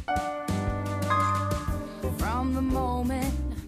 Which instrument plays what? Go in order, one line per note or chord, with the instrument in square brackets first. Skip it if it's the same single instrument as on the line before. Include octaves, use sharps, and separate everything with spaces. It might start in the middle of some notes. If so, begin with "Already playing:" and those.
[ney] D4 [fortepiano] F#5
[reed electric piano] C6 [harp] D#6 G#6